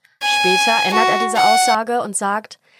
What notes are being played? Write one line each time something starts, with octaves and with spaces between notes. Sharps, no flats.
G#5
F#4
F#5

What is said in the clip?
Später ändert er diese Aussage und sagt,